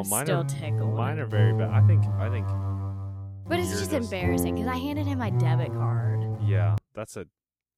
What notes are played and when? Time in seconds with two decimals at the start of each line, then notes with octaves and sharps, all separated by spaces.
0.23 C#3
0.58 A2
1.30 A2
1.67 G#2
2.03 G2
3.46 F#2
4.19 F2
4.91 G2
5.26 B2
5.63 A#2
5.98 A2
6.35 G#2